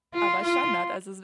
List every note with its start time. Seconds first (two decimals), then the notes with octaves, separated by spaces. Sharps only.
0.14 F4
0.43 F4